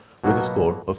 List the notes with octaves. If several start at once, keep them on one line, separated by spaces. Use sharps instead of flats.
B2 F#3 A#3 B3 F#4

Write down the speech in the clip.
with a score of